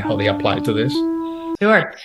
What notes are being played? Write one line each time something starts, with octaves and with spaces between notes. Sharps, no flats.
D#4
D4
E4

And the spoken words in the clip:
how they apply to this? Sure.